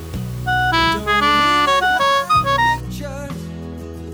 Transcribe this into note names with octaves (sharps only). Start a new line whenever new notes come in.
F#5
E4
G#4
D4
C#5
F#5
C#5
D#6
C#5
A#5